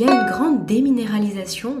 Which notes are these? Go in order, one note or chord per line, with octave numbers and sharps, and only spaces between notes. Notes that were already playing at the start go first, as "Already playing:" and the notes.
F#4 F#5